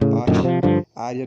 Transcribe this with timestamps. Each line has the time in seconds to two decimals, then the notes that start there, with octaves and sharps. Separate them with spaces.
0.01 A2 C#3
0.27 F#2 A#2 D3 D#3
0.43 C3 F3
0.63 G2 D3 F3